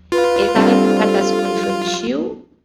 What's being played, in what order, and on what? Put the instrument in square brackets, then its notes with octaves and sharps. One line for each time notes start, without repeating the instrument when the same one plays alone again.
[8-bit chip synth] F4 [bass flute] B4
[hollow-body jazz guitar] G3 C4 D4 [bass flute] A4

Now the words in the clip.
Ele estava em cartaz com infantil,